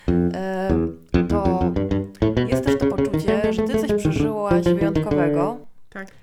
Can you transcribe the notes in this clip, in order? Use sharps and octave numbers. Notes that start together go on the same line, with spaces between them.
F2
E2
F2
E2
F2
F2
G2
G2
A2
B2
C3
C#3
C#3
C#3
D#3
A3
A3
A3
A3
G#3
D#3
C#3
D3
F3
F3
E3
D#3
D3